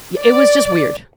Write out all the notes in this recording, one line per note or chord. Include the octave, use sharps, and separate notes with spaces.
D5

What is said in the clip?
It was just weird.